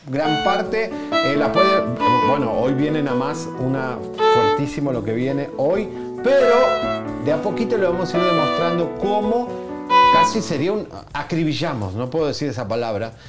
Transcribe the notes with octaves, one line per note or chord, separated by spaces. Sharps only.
A3 F#5
F#3
F#3
D4
E4 E5
A3
A3 D5
D5
D4 B4
A3
A3
F#4
B3
B4
E3
F#4
A3
F#3
F#3 A4
D4
D4
E3
E3
B4
A3
B2
B2
F#4
A3 E5
F#4
A2
D4
B3
B2
B2
F#4
E4 D5
B3
B3
A4
B3
B4
F#3
D4
F#3 B4
A2
A2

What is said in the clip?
Gran parte eh, la puede. Bueno, hoy viene nada más una fuertísimo lo que viene hoy, pero de a poquito le vamos a ir demostrando cómo casi sería un acribillamos, no puedo decir esa palabra,